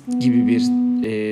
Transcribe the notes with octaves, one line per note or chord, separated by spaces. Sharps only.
B3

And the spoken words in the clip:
gibi bir e,